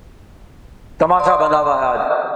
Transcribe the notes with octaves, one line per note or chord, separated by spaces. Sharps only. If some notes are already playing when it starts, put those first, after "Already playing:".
D5 C6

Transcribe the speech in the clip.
تماشا بنا ہوا ہے آج۔